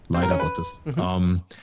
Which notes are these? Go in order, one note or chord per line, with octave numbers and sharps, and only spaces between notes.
C4
A#4
C#4
B4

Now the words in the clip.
Leider Gottes. Mhm. Ähm,